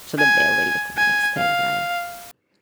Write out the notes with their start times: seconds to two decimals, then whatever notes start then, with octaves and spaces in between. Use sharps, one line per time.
0.19 G#5
0.98 G#5
1.38 F5